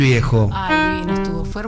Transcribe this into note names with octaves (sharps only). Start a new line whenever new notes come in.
D#4
G3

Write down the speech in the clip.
viejo. Ay, divino estuvo. Fue